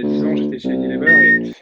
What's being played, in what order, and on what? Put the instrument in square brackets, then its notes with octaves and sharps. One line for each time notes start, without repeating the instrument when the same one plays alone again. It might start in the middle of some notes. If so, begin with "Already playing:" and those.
[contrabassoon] D2
C2
[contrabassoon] A#1 [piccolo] A#6